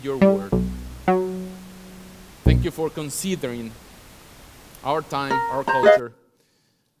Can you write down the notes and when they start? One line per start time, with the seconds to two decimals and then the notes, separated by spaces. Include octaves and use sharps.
0.21 G3
0.52 B1
1.08 F#3
2.46 B1
5.30 A#4
5.67 C5 A#5
5.83 G#4 B4 D#5 F5